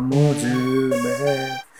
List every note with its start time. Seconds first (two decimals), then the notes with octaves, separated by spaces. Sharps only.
0.12 D3
0.54 C#6
0.91 C#5
1.26 G5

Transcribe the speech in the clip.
मुझमें है